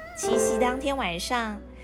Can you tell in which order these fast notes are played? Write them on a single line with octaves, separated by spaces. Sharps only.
G4 A3 C5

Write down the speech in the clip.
七夕当天晚上